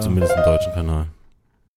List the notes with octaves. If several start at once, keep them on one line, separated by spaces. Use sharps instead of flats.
C5
F5
D#5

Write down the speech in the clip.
zumindest einen deutschen Kanal.